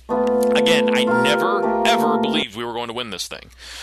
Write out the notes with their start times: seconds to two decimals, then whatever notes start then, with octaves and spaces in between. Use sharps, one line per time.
0.09 A3 B3 F4
1.07 F4 G4 A#4
1.62 A3 A#3 G4 A#4